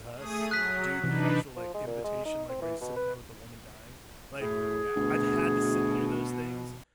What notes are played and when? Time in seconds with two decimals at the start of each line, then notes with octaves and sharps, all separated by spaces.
0.13 A3 G#4 D#6
0.51 F#3 F#6 B6
1.03 C3 E3 D4 D#4 B4
1.56 F3
1.74 G#3
1.87 A#2
2.04 G#3
2.25 D#4
2.49 C4
2.62 E3
2.81 B2
2.96 B4
4.40 F#2 A2 G#4
4.96 D2 B2